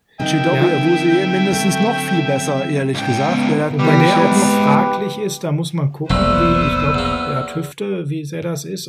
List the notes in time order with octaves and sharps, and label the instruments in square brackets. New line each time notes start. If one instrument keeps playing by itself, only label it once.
[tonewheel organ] D3 F#3 C4 [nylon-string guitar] D#3 [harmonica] E5 G5
[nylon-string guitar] A3
[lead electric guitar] C#2 G5 [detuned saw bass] A2
[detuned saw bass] B3
[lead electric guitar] G3 [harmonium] G4 B4
[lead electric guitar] G#2 G5
[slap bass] F1 B1 [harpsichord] A#2 A3 [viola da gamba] B3 B4 C5 [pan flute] E6
[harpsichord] E2 A#3